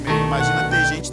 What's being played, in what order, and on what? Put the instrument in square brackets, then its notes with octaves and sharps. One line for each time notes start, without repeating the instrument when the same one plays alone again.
[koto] D#3 A3
[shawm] F#5
G5